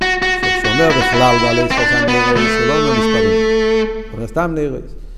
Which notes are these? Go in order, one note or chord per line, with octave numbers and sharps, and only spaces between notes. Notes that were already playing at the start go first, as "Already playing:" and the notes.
F#4
F#4
F#4
F#4
E4
F#4
E4
C4
D4
B3
A3